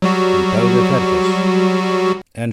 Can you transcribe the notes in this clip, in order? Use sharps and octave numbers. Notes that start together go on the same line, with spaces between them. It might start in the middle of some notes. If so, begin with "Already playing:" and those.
F#3 G3 F#4